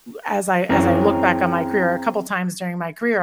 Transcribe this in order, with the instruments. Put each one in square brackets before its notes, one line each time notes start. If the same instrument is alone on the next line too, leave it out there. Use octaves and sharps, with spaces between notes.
[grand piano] F#2 E3 C#4 [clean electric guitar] C4 G#4 A#4